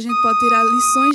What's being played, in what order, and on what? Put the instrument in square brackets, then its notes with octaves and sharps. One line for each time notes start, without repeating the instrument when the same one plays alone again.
[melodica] D#6